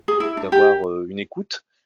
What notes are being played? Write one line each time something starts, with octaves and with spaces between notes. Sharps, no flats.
G#4
E4
D4
G4